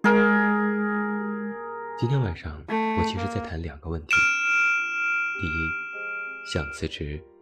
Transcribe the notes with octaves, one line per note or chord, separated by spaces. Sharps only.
G#3 G#4 A#4
A3
A#3
F6 D7 E7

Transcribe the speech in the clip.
今天晚上，我其实在谈两个问题。第一，想辞职，